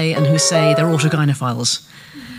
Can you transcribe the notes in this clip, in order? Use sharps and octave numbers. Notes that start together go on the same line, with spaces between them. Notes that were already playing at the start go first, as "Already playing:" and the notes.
G4 C#5
A#4
G#4 E5
B4
F#4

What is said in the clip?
and who say they're autogynephiles.